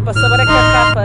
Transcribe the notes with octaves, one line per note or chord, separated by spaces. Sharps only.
A2 F6
G#1 D#4 C6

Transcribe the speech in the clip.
Pa sem rekla, kaj pa